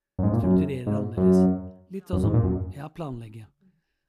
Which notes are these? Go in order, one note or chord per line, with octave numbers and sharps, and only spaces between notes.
F#2
G#2
A#2
F#2
G#2
F#2
F#2
G#2
A#2
F#2